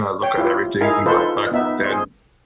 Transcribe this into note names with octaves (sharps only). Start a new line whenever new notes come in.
C#5 G5
E4 F4 G4
D#4 E4 G#4 A#4 F5 G#5
D#4 F4 A4 B4 C5
B3 D#4 E5
G#4 C5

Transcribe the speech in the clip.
I'll look at everything. But back then,